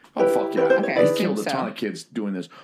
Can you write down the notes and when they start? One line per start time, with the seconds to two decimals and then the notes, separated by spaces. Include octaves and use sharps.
0.19 E4 G4 B4
0.57 E4 G4 B4 C5
0.70 C5
0.83 C#5
0.95 E4 G#4 B4 D5